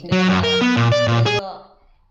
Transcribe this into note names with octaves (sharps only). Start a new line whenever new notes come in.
F#3
F#2
A#4
B3
A#2
D5
A#2
G#4